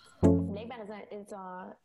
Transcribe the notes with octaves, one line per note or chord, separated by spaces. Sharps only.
F#2 F3 A3 C#4